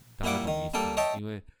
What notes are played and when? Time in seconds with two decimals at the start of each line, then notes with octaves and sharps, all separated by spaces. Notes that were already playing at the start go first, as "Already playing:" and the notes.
0.24 A#2 G3 E4 F#5 D6
0.47 D#3
0.74 G3 A#3 A4 G5
0.97 C#5 D#5 E5 G5 A5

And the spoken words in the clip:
大家懂意思吗？因为